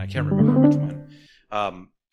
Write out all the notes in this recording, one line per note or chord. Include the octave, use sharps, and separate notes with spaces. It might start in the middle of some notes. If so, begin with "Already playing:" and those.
Already playing: G2
D3
G3
D3 A3
B3
C4
D4